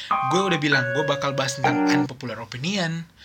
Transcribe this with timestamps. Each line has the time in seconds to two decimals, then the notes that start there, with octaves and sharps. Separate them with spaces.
0.11 G5 C6 C#6 D#6
0.72 C#5 F#6
1.64 F#3 D4 A#4 G5